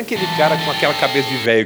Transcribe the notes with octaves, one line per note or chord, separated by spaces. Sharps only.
E3 F#3 A5
A4 G5